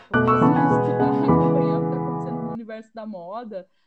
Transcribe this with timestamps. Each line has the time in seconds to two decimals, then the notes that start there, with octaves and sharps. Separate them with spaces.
0.14 B2 A3 D6 F#6
0.28 C#6 E6
0.41 C#3 E3 B3 A5 C#6
0.56 G#5 B5
0.71 B2 G#3 B3
0.99 C#3 G#3 B3 F#5 A5
1.28 C#3 E3 G#3 B3 B5 D6